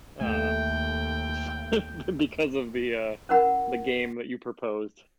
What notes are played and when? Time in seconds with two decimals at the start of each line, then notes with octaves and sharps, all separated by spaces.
0.21 D#2 A3 G5
3.29 C#4 E4 A#4 F#5 B5